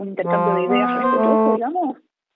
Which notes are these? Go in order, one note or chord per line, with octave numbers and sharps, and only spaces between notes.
F3
B3
C5
A3